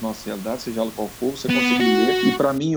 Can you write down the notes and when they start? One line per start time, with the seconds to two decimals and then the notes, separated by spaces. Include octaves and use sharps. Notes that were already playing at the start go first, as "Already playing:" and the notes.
1.49 B3
1.80 F#4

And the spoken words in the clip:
nossas realidades, seja ela qual for, você conseguir ler. E para mim,